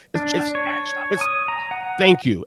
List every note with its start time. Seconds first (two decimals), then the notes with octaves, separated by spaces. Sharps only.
0.15 D4
0.55 C#5
1.21 D#6
1.48 A#5
1.71 F#5